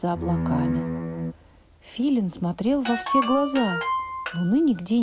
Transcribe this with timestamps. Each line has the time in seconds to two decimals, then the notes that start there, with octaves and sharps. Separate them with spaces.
0.15 E2
2.85 F#4
3.06 C#6
3.22 D5
3.55 A#4
3.81 C6
4.26 F#6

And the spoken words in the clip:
за облаками. Филин смотрел во все глаза. Луны нигде